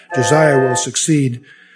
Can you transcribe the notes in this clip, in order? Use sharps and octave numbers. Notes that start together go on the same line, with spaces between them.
F4 B4 C5 D#5 A5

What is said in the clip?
Josiah will succeed,